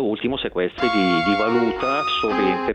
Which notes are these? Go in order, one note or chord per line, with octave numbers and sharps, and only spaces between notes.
F5 C#6
F#4 A#4
D#6
C4 G#4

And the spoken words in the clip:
ultimo sequestri di, di valuta sovente